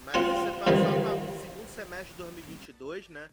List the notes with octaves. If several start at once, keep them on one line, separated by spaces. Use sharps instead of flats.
C4 F4 F#5
G2 C3 D#3 E3